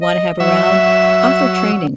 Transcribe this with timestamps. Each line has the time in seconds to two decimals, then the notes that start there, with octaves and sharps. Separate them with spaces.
0.02 D#5
0.40 F#3 E5 E6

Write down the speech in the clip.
want to have around. Offer training